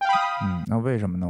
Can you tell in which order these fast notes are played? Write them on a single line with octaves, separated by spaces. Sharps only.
G5 F5 B5 D#6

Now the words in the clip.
嗯，那为什么呢？